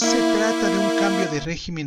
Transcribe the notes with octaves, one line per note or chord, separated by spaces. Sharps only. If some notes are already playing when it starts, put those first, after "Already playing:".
A#3 E4